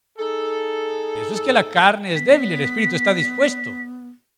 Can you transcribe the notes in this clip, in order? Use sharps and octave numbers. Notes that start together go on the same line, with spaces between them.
D#4 G#4 A4
B3 B6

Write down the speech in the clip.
Eso es que la carne es débil, el Espíritu está dispuesto.